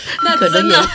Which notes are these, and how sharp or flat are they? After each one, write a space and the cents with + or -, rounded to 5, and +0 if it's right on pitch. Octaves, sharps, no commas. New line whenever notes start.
E6 +45